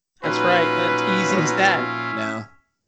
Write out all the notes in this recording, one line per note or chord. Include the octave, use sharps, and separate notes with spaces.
A#2 F3 F#3 C#4 D#4 F#4 B4 E5